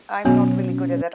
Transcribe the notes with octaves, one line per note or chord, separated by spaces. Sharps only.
B2 F#3 B3 C#4